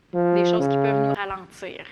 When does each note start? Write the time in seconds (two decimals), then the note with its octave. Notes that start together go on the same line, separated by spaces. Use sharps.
0.14 F3
0.59 C#3